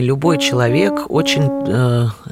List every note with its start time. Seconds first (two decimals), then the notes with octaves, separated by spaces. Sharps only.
0.24 C#4
0.68 D4
1.14 C#4